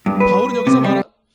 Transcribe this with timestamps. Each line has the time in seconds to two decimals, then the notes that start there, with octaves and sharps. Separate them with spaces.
0.06 G2
0.20 B4
0.67 C3
0.84 G3